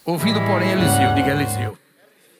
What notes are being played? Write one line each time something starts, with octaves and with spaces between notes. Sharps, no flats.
A2 E3 G3 G#3 E4
D#2 G#2 C#3 G3 C#4 F#5
G#2 C5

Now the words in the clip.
Ouvindo, porém, Eliseu, diga Eliseu.